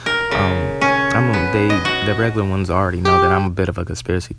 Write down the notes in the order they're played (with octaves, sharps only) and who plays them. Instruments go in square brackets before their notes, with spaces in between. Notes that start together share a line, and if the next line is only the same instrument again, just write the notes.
[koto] A#4
C#3
C#4
B3
D#5
F#4
[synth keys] G4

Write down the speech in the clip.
Um, I'm a, they the regular ones already know that I'm a bit of a conspiracy